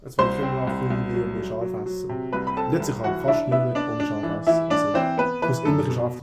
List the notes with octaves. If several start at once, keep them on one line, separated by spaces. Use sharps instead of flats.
C2 C5 C6
C4
C2
C2
F#3
F#3
F#3
F#3
C3
C2 B4 B5
B5
C4 A4 A5
C2
E3 F#4 F#5
D4 E4 E5
B3 E4 E5
D4 D5
D4
E3
E3 E4 E5
D4 D5
E3 C4 C5
B3 B4
E3 B4
F#2 A4
B2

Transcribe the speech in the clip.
jetzt fange ich immer ein bisschen mehr und mehr scharf essen. Und jetzt ich kann fast nicht mehr ohne scharf essen. Also, ich muss immer ein scharf